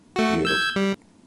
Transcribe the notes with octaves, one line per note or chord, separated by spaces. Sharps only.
A3 F#4
E6 G6 G#6
G3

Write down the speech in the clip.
wereld.